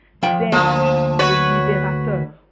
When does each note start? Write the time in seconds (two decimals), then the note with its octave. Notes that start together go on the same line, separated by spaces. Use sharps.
0.23 F3 G5
0.52 D2 F3 A#3
1.19 F#4 B4 C#5